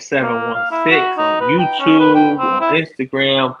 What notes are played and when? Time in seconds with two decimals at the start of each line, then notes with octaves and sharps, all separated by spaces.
0.22 A#3
0.54 F5
0.71 E4
0.91 F#4
1.18 D#4
1.40 B4
1.59 G5
1.80 C#4
1.99 B4
2.15 G5
2.39 C4
2.61 E4